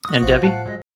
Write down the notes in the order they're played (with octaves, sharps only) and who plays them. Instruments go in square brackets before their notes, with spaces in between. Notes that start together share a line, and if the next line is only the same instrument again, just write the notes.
[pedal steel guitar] F#4 D#6
[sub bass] A1 [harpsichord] F3
[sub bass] A2 [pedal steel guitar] F5 F#5 A5
[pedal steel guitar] F#3 G#3 D#5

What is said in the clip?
And Debbie?